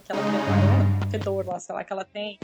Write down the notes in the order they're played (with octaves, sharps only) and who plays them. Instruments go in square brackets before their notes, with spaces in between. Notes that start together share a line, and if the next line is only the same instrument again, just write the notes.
[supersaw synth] C#3 G#3 D#4
[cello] G2